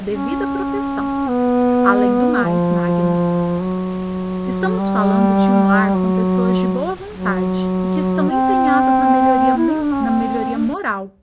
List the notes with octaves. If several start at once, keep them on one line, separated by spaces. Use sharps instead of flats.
C#4
B3
F3
F#3
G3
F#3
F#3
C4
E4
D#4
D4
C#4
C4
D4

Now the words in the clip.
devida proteção. Além do mais, Magnus, estamos falando de um lar com pessoas de boa vontade e que estão empenhadas na melhoria, na melhoria moral,